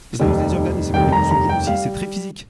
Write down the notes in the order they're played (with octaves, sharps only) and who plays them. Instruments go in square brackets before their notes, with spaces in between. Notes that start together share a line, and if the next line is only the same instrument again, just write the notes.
[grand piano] F1 D#2 D#3 G3
F1 D#2 D#3 G3 G5
A#5
A#5
G5
G3 F5